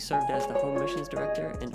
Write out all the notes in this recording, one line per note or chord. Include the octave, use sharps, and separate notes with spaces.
G#5
G#4 C#5
C#5
F4 C#5
G#4 D#5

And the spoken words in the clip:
served as the Home Missions Director and